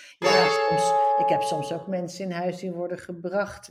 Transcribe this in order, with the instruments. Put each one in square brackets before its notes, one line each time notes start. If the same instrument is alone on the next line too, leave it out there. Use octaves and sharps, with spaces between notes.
[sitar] G#4 A4 C#5